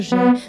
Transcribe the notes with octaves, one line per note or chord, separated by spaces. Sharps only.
B3